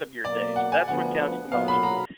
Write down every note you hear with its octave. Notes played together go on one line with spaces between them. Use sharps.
B2 F#3 A#3 D5
F#5
G#5
D2 D3 F3 B3 F#5
B1 A#2 F#3 B3 F5
B5
A#5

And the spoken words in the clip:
of your days. That's what counts the most.